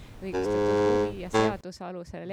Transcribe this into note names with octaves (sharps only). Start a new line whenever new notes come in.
F#2
G#2
A2